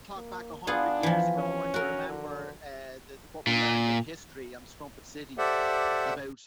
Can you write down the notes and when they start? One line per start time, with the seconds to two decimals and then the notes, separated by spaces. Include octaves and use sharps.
0.17 A#3
0.67 B3 D4 F4 G#4
1.03 E3 F3
1.36 C#4
1.74 F#4 A#4
2.09 D3
3.47 A#2
5.38 G4 A4 C5 D5 E5 F#5